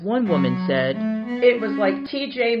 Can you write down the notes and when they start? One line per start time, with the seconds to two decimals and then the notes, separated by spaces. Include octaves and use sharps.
0.26 F#3
0.92 A3
1.25 B3
1.58 C#4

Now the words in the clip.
one woman said, It was like TJ